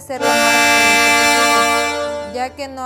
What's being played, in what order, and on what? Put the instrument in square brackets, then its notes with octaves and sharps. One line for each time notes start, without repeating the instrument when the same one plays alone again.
[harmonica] A#3 D4